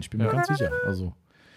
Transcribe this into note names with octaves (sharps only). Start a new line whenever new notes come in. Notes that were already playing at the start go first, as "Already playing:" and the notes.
A4
F4
G4
C#5
B4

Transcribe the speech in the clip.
Ich bin Ja. mir ganz sicher. Also,